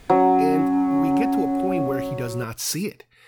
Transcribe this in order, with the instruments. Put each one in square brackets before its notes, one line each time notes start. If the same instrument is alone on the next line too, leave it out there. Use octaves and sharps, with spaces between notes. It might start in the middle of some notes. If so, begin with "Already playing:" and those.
[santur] F#3 [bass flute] C#4